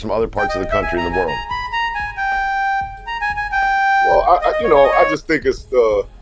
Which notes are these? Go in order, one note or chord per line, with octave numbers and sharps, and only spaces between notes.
G5
D#5
E5
G#5
A#5
G#5
A#5
B5
A#5
G#5
G5
A#5
G#5
G#5
G5
D#5
D#5
C#5
C#5
D#5
C#5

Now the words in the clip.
from other parts of the country and the world? Well, I, I, you know, I just think it's the